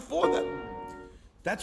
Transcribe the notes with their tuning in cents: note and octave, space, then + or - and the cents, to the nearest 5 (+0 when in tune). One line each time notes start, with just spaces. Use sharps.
D4 -40 F#4 -10 A#4 -20